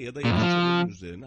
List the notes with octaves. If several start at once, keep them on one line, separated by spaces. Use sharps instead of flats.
A#2
F2
A2
F3